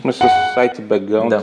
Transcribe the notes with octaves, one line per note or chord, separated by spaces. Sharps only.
F#5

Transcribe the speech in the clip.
сме с IT бекграунд, да.